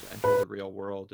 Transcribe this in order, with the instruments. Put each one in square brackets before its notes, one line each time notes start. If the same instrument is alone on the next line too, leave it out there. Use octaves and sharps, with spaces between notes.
[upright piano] B4